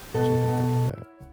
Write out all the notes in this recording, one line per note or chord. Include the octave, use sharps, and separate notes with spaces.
B2 A4
B2